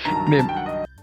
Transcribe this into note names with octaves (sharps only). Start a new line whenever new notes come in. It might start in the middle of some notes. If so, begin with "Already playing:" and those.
G2 D#3 F#3 A#5
A5
A#5
A5
G5
F#5
D#5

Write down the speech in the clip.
මේ